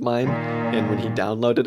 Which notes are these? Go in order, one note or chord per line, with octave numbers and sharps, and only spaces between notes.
A#2 D#3